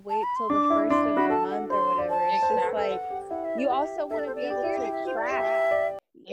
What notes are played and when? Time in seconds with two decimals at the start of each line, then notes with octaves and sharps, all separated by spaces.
0.10 A5
0.23 B5
0.36 C6
0.50 D4 D6
0.70 E4
0.90 D4 C6
1.04 E4
1.17 F#4 B5
1.30 A4 A5
1.51 F#5
1.70 C5 C6
1.99 D5
2.10 C5 A5
2.42 C5
2.50 B4
2.64 A4
2.77 A4 E5
2.90 F#5
3.10 G4
3.30 E4 F#5
3.44 E5
3.58 D5
3.70 G4 E5
4.11 A4 E5
4.19 D5
4.27 C5
4.35 D5
4.50 G4
4.64 E4
4.77 G4
4.91 E5
5.06 C5
5.19 D5
5.30 G4 E5
5.71 D5